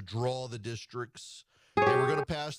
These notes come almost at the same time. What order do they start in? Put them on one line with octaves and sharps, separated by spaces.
G#4 C#5 G4